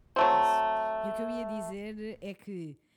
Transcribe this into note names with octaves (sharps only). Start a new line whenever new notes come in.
F#3 A3 C4